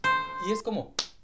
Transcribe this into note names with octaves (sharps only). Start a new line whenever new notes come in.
C5